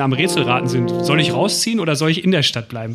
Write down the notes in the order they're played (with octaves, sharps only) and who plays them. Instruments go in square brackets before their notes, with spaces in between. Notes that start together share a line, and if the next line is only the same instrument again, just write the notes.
[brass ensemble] D#2 F3